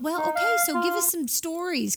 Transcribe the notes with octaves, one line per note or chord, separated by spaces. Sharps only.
D#4
F5
F4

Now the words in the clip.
Well, okay. So give us some stories.